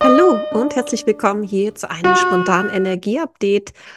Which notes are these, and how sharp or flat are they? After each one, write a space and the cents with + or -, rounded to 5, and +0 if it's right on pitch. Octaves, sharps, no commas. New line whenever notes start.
D#5 -30
D4 -5
F#4 -35